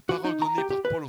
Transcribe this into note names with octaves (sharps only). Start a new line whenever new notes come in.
F#4
D#4
A#5
G4
G4
B4